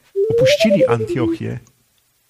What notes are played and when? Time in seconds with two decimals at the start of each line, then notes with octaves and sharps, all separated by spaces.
0.15 G4
0.24 A4
0.33 A#4
0.41 C5
0.49 D5
0.60 E5
0.70 D5
0.80 C5
0.89 A#4
0.99 A4
1.09 F4
1.18 E4